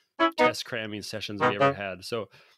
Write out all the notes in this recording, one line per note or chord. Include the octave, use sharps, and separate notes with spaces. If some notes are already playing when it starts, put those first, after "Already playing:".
C#4 E4
B3 D#4
B2 D#3
C#3